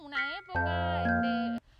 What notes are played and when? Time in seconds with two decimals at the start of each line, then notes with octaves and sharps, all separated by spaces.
0.15 F6 B6 C#7
0.55 F2 F5 A5 G6
1.05 A#3 G6 G#6